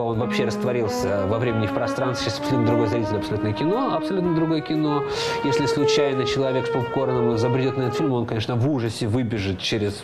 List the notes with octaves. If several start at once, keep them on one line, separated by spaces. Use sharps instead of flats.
G#3
B3
C4
C#4
D4
D#4
D#4
E4
F#4
G#4
A#4
A4
G#4
A#4
A4
A#4
G#4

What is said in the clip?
он вообще растворился во времени в пространстве. Сейчас абсолютно другой зритель, абсолютно кино, абсолютно другое кино. Если случайно человек с попкорном забредет на этот фильм, он, конечно, в ужасе выбежит через